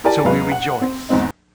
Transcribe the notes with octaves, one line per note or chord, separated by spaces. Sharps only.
E4 G4 A#4 D5 G#5 A5
E2 F#3 G#3 B4 F5
F#5
C4
E2 G#2 C4 D#4